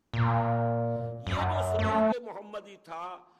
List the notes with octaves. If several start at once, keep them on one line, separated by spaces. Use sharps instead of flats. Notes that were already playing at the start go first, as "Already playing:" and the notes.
A#2
F#2
A3